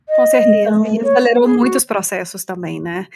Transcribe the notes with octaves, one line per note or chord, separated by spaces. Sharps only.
D#5
C#5
G#4
F#4